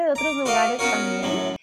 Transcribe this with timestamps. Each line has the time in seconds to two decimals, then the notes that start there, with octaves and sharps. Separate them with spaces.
0.15 A#5 D6
0.45 F#4 A#4 D5 D#5 F5
0.79 B3 C#4 F#4 A#4 C#5
1.23 F#2 A2 F#3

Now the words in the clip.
de otros lugares también,